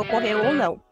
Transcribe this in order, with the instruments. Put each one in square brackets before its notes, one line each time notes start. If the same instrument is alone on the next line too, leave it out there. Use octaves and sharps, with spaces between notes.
[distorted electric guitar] G3
[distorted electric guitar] F#3 [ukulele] E5
[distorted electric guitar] A#3
G3
[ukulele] B4
[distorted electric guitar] G3 [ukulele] C#5